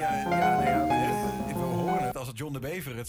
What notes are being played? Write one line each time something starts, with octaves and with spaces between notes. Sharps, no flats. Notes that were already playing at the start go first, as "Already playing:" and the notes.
Already playing: G5
C#2
F3
F5
G#3 F#5
D#2
F5
D#3
B2 G#5
G#3
C2
G#1
F3
F3
G3 F#5